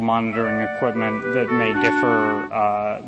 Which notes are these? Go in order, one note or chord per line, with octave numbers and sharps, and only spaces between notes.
E5
D5 F#5
G4 B4
G4 B4
F#4 A4
D4 F#4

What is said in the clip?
monitoring equipment that may differ uh,